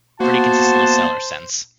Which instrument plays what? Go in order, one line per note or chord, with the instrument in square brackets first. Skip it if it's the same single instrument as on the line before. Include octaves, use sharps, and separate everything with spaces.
[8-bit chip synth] A#3 B3 [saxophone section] F#4 [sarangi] C5 [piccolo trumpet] A5